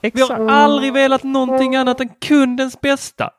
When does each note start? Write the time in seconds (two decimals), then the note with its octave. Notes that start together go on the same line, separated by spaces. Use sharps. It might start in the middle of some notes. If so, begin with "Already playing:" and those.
0.36 A3
1.48 C4